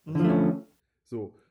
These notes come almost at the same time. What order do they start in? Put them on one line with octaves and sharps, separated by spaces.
D3 F3 A3 C#4